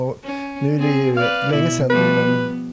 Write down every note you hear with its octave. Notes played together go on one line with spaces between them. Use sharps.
C#4
C4 G#4
B4 D5 F5
B2 E4
F3 G3 A3 B4
B3